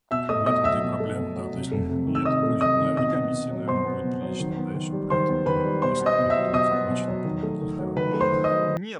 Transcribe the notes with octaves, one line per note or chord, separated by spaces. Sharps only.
B2 E5 E6
A3 D#5 D#6
B2 D#5 D#6
F#3 E5 E6
B2
A3
B2
F#3
C3
A3
C3
D#3
E6
C3 D#5 D#6
A3
C3 D#5 D#6
D#3
B2 D#5 D#6
B3
B2
F#3
B2 C5 C6
B3
B2
F#3
D#3
B3
D#3
G3
D#3 C5 C6
B3
D#3 B4 B5
G3
B2 C5 C6
B3
D#5 D#6
B2
E5 E6
F#3
B2 D#5 D#6
B3
B2
F#3
D#3
A3
D#3
F#3
D#3 B4 B5
A3
C5 C6
D#3
D#5 D#6
F#3